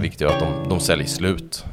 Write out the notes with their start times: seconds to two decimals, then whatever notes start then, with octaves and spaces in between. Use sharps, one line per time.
0.29 C#3 E3 D4 G4 C#5